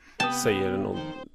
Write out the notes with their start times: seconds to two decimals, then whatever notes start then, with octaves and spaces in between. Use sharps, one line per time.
0.20 C3 B3 G5 A5 D#6
0.92 F2 D#3 C5